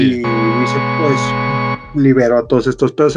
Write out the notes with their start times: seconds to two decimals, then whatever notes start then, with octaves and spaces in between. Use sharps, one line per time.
0.24 B2 G#3 C#5 C#6